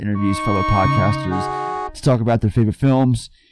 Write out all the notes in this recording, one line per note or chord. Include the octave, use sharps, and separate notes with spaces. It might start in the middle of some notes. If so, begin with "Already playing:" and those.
D#4 C#6
C#3
F#4 G#4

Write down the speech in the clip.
interviews fellow podcasters to talk about their favorite films.